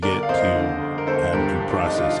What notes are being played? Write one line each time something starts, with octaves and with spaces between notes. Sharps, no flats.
G1 A#4 D5
F5
F2 C5 D#5
D3
G1
A#4
G1 A4 C5
G2 G4 A#4
F3
D4
G1 D#4
F4